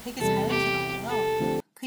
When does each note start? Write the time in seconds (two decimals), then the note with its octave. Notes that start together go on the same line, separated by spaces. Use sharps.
0.19 E2 C3 G3 A4
0.50 G4
1.08 A4
1.39 D3 F3 A3 C4 G4